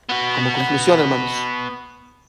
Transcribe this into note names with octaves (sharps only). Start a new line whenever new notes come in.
B3 F#4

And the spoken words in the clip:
Como conclusión, hermanos,